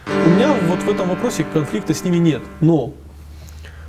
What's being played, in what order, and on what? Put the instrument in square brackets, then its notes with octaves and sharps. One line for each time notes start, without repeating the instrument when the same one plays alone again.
[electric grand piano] G#2 D3 G3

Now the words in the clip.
У меня вот в этом вопросе конфликта с ними нет, но